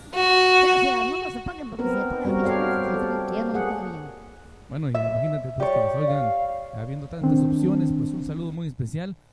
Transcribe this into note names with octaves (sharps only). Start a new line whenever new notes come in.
F#4
B3 C4 A#4
G3 C4 F#4 A#4
G4 A4 C#5 F5
A4
A#3 G#4 F#5
E5
G4 C#5 D5
F5
D#3 C4 D4